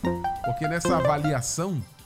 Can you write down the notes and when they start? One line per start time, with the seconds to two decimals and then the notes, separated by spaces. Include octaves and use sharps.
0.04 F2 F3 A#5
0.24 G5
0.44 F5
0.64 F5
0.85 F2 F3 C5
1.00 C5
1.05 D5
1.24 F5